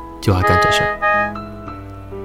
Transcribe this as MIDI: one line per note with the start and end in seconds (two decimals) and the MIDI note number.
0.43 0.90 68
0.43 0.93 75
1.02 1.23 75
1.02 1.28 80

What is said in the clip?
就爱干这事儿。”